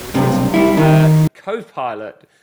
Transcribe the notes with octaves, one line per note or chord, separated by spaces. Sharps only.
B1 G2 C3
G3 E4
D#3